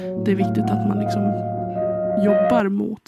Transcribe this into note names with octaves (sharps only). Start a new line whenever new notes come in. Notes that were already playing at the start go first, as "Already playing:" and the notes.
Already playing: F#3
A2
A2 F5
A2 F#5
A2 F5
D#5
F3 F5
F3
F#3 F5
D#5
F#3
F5
F#3
F5
F#3 D#5
F5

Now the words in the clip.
det är viktigt att man liksom jobbar mot.